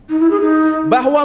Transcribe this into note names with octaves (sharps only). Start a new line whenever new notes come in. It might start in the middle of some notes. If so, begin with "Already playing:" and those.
D#4
E4
G#4
D#4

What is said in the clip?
bahwa